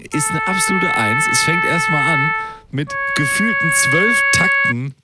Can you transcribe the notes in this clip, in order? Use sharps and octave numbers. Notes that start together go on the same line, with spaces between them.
A4
C#5